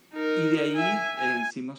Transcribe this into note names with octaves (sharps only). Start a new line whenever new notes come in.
D#4 A#4
E5 G#5
G#5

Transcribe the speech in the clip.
Y de ahí eh, hicimos